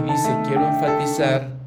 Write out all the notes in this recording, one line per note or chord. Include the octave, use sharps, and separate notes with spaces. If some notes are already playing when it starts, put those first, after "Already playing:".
Already playing: D#3 A4
A5
A3
D4 G5
A4
D#3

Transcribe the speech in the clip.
dice, quiero enfatizar